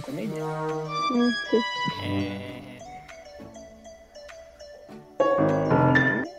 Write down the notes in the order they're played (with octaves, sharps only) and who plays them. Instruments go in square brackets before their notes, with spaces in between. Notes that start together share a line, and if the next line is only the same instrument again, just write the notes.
[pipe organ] D#3
D6
G#6
B5
G2
[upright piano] C#5
G#1
F1
A6